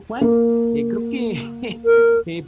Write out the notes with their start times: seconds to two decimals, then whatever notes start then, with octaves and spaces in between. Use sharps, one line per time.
0.21 A#3
1.85 A#4